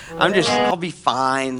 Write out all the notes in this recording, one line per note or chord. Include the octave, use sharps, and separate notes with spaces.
E3
F#3
G#3
A#3
G#3 B3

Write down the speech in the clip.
I'm just, I'll be fine.